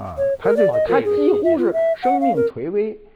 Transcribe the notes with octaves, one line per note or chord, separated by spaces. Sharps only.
C#5
A#4
D5
D#5
A#4
G#4
E5
F4
E5
F#5
F5
A#4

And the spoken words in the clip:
啊，他就他几乎是生命垂危。